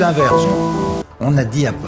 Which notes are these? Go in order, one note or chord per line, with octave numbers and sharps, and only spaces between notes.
C#6
A1 B4 B5
A1
G3